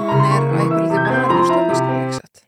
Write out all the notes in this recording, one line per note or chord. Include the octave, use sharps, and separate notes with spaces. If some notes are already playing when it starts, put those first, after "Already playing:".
Already playing: E4 C#6
C#3 A#5
C6
A#3 C#6
E3
C#6
E4 E6
C3
G6
G#6
C4 G6
C6
F3 A#5
C6
E4 A#5
C3
C4